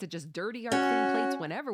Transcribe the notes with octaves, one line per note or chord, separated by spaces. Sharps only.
C#4 F#4